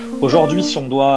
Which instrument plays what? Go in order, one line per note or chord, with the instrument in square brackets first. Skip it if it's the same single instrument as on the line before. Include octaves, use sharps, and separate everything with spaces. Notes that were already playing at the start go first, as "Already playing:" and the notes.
Already playing: [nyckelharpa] A#3
[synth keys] C4
D5
D4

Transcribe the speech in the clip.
Aujourd'hui, si on doit.